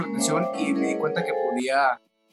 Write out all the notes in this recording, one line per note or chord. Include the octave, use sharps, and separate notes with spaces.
G#3 A#3 C#4 A#4
C5 C#5 E5 F5 G5 D6
G3 A3 C#4 E4 B4 F#5
G#4 A#4 B4 C#5 D#5 F#5
G#4 A4 C5 F5 G5 G#5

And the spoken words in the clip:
la atención y me di cuenta que podía,